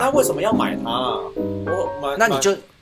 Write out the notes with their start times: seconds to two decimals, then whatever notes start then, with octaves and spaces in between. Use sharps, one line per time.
0.12 D3 D4 F4 G4 G#4 C5
0.51 C#3 G3 G#3 C4 C#4 D#4
1.05 G4 A4
1.36 G2 D#4 B4
1.66 B4 C#6 G6
1.84 C#5 A#5